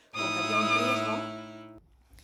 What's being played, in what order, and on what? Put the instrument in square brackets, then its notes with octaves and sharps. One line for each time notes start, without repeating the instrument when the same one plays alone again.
[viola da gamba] A2 D#4 E4 [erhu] D#6